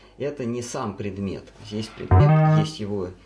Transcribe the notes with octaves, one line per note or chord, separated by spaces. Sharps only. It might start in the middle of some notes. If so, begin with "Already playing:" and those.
F#2
D3
D#3